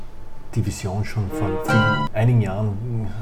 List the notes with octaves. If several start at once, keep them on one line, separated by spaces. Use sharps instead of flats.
D#3
D2 C5 G5 B5 F6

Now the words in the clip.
die Vision schon vor vielen, einigen Jahren